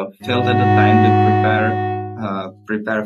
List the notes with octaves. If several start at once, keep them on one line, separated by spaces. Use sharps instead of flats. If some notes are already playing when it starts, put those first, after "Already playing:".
G#2 F#4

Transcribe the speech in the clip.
filled at the time the prepare uh, prepare